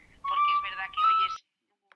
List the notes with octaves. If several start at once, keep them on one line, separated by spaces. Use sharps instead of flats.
C#6
D6
D#6
E6